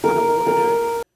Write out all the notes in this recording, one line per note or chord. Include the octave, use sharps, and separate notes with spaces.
A#4
A#4